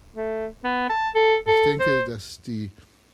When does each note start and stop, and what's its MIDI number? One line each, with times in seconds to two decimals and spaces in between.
0.16 0.46 57
0.64 0.85 59
0.90 1.10 81
1.15 1.36 69
1.47 1.73 69
1.80 2.03 72